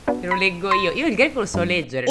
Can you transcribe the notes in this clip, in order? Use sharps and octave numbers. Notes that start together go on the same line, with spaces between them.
B3 D4 F#4
B5
C6 A#6
G2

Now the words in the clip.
Te lo leggo io. Io il greco lo so leggere.